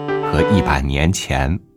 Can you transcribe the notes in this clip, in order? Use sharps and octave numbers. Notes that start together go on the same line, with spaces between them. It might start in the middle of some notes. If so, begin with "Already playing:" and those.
Already playing: D3
G4
A4
B4
F#3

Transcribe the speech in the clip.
和一百年前